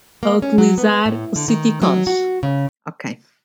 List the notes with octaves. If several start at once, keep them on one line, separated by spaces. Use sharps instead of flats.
A#3
C#4
F#3
B3
A2
D3
D#3
F#3
F#4
C#3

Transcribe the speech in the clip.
a utilizar o CityCos? Ok.